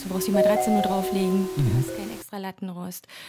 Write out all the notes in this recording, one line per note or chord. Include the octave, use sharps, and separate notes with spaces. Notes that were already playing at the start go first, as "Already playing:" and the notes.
Already playing: C#4
F#4
F#4 D#5
C5 F#5
C5
F#4
F#4
E4
E4
C5